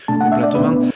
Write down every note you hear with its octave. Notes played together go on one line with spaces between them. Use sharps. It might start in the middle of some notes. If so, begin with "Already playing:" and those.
B2 A3 D4 A5
F#5
E5
D5
B2 B3 D4 B4